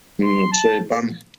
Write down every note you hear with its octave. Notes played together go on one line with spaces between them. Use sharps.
C6
A5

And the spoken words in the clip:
czy pan,